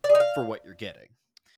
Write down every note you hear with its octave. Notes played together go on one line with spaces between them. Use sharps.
D5
G#4
D#4
F5